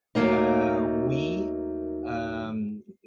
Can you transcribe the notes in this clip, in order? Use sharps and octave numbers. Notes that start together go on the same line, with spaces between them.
D#2 F#3 A3 A#3 D#4